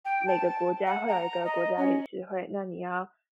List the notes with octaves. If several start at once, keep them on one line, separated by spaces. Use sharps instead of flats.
G5
A5
F#5
A#5
D#5
C#4